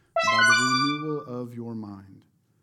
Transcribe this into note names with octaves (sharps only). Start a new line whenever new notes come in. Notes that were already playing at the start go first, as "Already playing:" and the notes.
E5
C6
F#6
D6